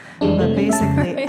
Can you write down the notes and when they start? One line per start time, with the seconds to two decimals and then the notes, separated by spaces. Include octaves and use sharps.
0.21 F2 E3 G3 G#3 D4
0.40 C3 A3
0.57 C#4
0.69 E5 A5
0.81 F2 C#3